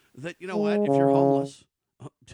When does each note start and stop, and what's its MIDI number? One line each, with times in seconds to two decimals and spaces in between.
0.54 0.86 56
0.87 1.43 49